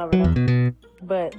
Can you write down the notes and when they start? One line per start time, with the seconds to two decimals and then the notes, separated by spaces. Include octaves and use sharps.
0.13 F#3
0.24 E2
0.36 B2
0.48 B2